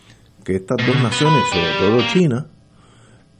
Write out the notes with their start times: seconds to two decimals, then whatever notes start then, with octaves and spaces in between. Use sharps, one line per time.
0.79 B2
1.12 B3
1.25 B4
1.52 G3
1.99 A#3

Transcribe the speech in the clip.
que estas dos naciones, sobre todo China,